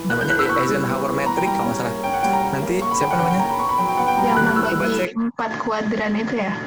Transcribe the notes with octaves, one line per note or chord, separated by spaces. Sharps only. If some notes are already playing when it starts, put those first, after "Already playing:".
Already playing: E3
A#3 F#6
G6
E3 F#6
E6
B3 C#6
G3
B3
E3
B3 A#5
G5
G3 A#5
C#4
A#3
C#4 G5
F#5
G3 G5
A#5
C#4
A#3
A#3 C#6
B5
D3 G5
F#5
C#4 G5
G5
A#3 A#5
B5
B3 C#6
B5
F#3 G5
G5
B3 F#5
G5
G3 A#5
B5
G3 F#6
F#6
E3 E6
F#6
G3